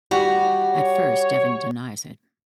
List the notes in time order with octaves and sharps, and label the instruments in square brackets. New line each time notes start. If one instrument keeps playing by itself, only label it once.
[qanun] G3 [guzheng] F#4
[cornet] C#5